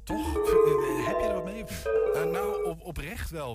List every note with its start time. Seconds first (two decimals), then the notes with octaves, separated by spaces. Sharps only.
0.10 D#4
0.25 E4
0.36 G#4
0.47 A4
0.53 F#4
0.58 G#4
0.68 F#4
0.78 E4
0.89 D#4
1.00 F#4
1.07 E5
1.10 B4 D#5
1.86 A4 C#5
1.96 B4
2.06 G#4
2.17 B4
2.34 G#4
2.49 G#4